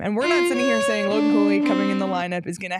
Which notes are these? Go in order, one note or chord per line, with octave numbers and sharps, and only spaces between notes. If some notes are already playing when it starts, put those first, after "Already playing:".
F4
C#5
D4
C4